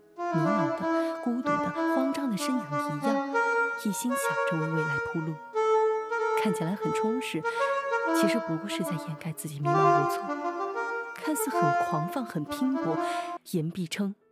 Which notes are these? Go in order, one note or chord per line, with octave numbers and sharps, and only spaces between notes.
F4
E4
D4
E4
E4
D4
E4
D4
D4
C#4
A#4
C#5
A#4
C#5
A#4
A#4
A4
A#4
A4
A4
A#4
C#5
C#5
A#4
E4
E4
D4
F4
G4
F4
D4
F4
G4
A#4
A#4
A4
F4
D4
E4
D4
E4
F4